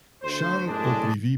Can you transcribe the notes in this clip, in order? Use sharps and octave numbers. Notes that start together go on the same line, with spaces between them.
D2 C5
F#2 A2 G#3 D4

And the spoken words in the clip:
Charles o privi